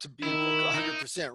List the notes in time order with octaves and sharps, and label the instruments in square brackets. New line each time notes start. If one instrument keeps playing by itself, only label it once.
[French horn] D#3 [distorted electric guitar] E4
[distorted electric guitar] D#4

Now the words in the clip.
to be 100%